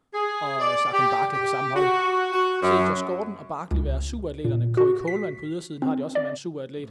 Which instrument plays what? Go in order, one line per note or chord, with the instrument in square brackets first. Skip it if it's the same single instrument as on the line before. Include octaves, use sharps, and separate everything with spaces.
[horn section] G#4
D5
G4
G4
F#4
F#4
F#2
[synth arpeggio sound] C#2
A#2
F#4
B6
C4
D5